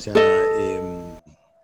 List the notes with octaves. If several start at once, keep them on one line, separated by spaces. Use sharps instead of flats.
A4 D#5